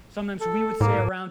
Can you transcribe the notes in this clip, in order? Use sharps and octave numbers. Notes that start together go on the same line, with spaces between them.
A4
A2 A#3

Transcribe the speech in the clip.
Sometimes we would say around